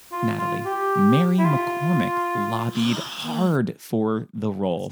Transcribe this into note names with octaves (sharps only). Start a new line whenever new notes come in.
F4
F4
G4
E4
F4